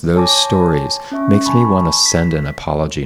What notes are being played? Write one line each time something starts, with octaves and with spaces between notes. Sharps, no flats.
C#5 G#5 A5 C6 D6 A#6
C#4 E5 C#6
G#5 A5 B5 C#6
B6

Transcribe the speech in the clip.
those stories makes me want to send an apology